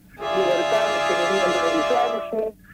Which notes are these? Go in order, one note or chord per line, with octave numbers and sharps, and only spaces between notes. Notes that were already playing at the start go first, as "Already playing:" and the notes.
F4 G#4 D5 E5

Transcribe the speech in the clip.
libertades que debían realizarse,